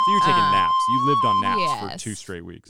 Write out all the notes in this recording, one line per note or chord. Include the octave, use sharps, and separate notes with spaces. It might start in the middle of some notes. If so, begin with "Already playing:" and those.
Already playing: C6
C#6
C6
C6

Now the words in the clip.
So you're taking Um, naps. You lived on naps for two straight weeks.